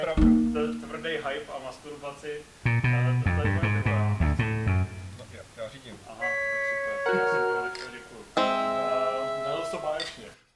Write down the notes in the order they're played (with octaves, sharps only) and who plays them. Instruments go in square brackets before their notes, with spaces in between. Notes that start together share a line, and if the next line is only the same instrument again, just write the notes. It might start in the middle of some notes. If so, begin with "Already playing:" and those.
[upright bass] A#3 D#4
[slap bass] A#2
B2
F2
G2
G#2
G#2
D2
A2
F#2
[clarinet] C#5 [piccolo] B6
[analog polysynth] F#4 F#5 [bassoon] A#4 [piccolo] F6
[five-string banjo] G#3 C4 [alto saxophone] E5